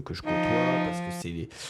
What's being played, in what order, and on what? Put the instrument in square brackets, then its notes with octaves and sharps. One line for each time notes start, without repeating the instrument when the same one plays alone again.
[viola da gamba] F3 [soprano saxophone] D#4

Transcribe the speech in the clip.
que je côtoie parce que c'est